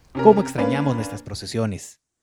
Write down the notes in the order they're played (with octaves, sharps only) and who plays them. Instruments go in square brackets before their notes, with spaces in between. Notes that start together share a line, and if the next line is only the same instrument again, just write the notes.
[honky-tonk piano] C3 C#4 A#4
A#3 C#4 D4 B4